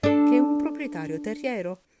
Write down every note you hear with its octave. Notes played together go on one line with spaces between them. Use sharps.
D4 A4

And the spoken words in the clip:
che un proprietario terriero